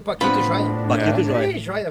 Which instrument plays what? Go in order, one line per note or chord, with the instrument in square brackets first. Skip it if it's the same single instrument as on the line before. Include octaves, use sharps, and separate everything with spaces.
[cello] A2 [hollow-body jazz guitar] B3 C4 F4 [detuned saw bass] D4 [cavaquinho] B5